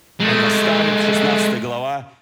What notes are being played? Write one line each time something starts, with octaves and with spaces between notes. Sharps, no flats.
G#3 A3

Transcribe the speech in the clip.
Он наставит, 16 глава